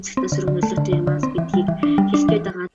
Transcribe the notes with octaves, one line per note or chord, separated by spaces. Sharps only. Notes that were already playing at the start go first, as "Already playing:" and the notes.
C4
D3
D3
A3
D3
D3
D3
C4
E3
G3
E3
D4
G3
D4
E3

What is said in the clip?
засгтаа сөрөг нөлөөтэй юм аа гэдгийг хэлэх гээд байгаа.